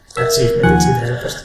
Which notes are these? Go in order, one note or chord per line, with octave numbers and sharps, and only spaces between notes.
A#4 E5
D#2 F3 F#5 G#5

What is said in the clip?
achievementit siitä helposti.